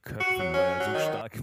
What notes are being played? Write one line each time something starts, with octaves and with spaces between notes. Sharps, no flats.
F#4
F#3
C#4
F#3
D#3